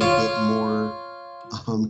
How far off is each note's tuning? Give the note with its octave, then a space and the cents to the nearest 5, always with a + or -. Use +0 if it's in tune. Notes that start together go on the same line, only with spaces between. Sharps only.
F4 -5 C#5 +0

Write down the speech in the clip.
a bit more um,